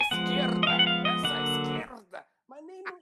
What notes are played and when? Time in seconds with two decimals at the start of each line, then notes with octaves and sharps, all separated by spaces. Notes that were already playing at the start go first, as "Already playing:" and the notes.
0.01 G#5
0.11 F3 G#3 B3 F#5
0.63 D#5
0.67 F3 G#3 B3 F5
0.79 F#5
0.87 F5
1.05 D#5
1.24 D3 F#3 A#3 F#5